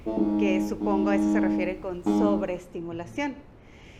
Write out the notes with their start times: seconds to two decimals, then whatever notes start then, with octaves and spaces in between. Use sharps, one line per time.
0.06 A2
0.18 G#2
0.81 G#2
2.06 G#2
2.22 G#2